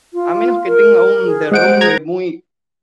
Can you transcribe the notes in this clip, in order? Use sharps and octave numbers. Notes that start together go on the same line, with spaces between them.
F4
A#4
G#4
G#3 C5 F#5 D7
G#4 A#5 G#6